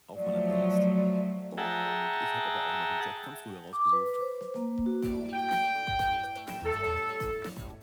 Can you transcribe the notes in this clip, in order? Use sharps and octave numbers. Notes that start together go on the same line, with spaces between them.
F3 F#3 A3 D5
G#4 E5 F#5 G5 A5 A#5
D6
B4
C5
A#3
F#4
G5
A4